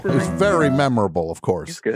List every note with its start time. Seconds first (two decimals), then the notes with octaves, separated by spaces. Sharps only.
0.09 E3 C#5
0.27 E2
0.43 E2
0.49 D5
0.61 F#2 E5